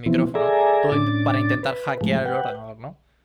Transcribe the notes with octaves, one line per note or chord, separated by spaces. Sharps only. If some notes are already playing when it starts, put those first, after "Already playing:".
B2 E3 F3 B3 C4 E4
G#4 A4 D5 E5 G#5 A#5
A2 C#4 D4 D6 A6
B4
G#2 F3 G#3 A3
B4 F#5 G5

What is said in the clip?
micrófono, todo in- para intentar hackear el ordenador, ¿no?